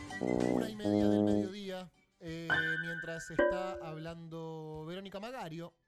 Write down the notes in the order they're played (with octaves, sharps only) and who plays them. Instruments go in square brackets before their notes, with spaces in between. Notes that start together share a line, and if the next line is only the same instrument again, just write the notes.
[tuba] B1
G#2
[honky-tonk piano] F#6 G6 A6
[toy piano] F4 C#5 D5